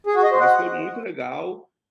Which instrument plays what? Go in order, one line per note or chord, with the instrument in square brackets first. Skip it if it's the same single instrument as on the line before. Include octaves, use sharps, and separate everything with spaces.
[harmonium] G#4
F#4
D#5
C5
F#5